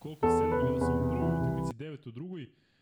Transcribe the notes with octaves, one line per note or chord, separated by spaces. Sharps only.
E2 A4
E2
B4
C3
E2 B4
C3
E3
C2